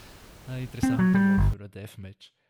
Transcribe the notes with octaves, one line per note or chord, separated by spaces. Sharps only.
C4
F#3
G3
G1